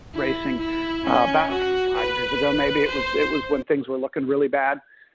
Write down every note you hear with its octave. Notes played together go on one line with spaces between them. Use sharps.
E4
E4
C#4
F#4
B4
C5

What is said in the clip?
racing uh, about five years ago, maybe. It was it was when things were looking really bad